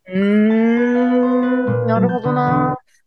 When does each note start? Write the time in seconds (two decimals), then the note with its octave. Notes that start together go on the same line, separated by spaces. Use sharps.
0.22 F6
0.50 A5
0.77 B4
0.95 F5
1.23 C5
1.43 B4
1.67 A#2
1.95 A5
2.09 G6
2.24 D3
2.47 E1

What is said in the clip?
うーん、なるほどな。